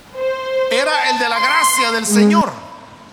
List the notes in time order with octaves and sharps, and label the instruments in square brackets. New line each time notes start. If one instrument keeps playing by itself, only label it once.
[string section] C5
A5
C6
G#3